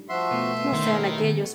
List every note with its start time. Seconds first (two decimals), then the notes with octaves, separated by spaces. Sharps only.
0.09 F3 F#4 E5 C6
0.74 A2 D#3